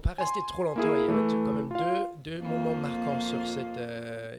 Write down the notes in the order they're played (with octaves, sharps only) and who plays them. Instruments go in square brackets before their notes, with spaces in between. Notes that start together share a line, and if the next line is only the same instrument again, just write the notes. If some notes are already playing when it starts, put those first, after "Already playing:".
[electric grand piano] G#5 C6
A#3 E4 G#4
E3 A3
F4 F5
[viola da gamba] F2 A#3 F4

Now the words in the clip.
pas rester trop longtemps, il y avait quand même deux, deux moments marquants sur cet euh,